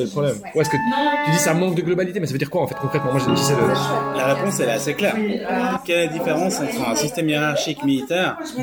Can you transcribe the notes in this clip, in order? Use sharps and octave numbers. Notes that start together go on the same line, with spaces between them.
A5
D4
A3 C#5 G#5
C#3 F3 F7
C#3 G3
C4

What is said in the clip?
le problème? Pourquoi est-ce que tu dis ça manque de globalité? Mais ça veut dire quoi en fait concrètement? Moi j'essaie de La réponse, est assez claire. Quelle différence entre un système hiérarchique militaire